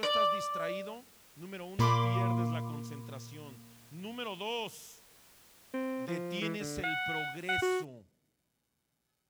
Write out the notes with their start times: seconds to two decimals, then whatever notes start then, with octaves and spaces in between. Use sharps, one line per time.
0.03 D5
1.79 A#2 A#3 B5 C6 D6
5.74 C4
6.07 F3
6.41 E3
6.60 D3
6.83 F#5
7.49 F#5
7.62 F#4